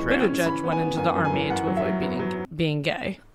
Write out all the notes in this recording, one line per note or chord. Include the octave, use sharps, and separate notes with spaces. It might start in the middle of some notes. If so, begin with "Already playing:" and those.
Already playing: E3 G#3 C#4 C#6
C#4
C#4
E3 B5
B3
G#5
B3
F#2 G#5
F#2
G#5
E3
F#2 F#5
F#3
E5
F#3
B3
F#3